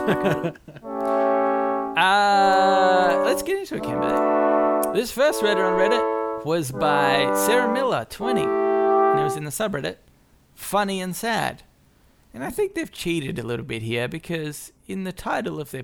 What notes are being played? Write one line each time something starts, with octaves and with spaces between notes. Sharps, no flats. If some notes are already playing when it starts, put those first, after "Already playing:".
Already playing: B3 D4 F#4
A3 C#4 G4 C#5 E5
G3 D4 G4 C#5
A3 D4 F#4 B4 E5
E4 A4 C#5
G3 D4 G4 B4
A3 E4 G4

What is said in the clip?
I can do it. uh, let's get into it, Kimberly. This first Reddit on Reddit was by Sarah Miller, 20, and it was in the subreddit Funny and Sad. And I think they've cheated a little bit here because in the title of their